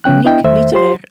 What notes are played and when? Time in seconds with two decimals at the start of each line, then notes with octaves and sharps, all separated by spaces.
0.04 C#3 B3 C#4 G5 F#6
0.24 B3 D4 E4 D#5 G5
0.44 E2 D#3 A3 C5 E5
0.72 F4 G4 C5 C6